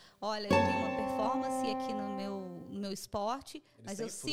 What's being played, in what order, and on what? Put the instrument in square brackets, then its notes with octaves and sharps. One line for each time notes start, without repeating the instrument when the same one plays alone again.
[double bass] C4 [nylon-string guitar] C#5 A5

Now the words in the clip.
olha, eu tenho uma performance aqui no meu, no meu esporte, eles mas eu frutos,